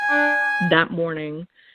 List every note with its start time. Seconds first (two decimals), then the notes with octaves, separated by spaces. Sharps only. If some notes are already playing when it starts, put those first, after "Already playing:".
Already playing: G#5
0.10 D4